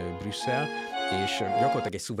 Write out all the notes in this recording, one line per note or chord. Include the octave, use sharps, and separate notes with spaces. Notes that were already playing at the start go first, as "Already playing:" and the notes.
Already playing: B3 F4 G#4
A#3 F4 G#4 G#5
C#4 F4 G#4 F#5
A#3 C#4 F4 G#4 F5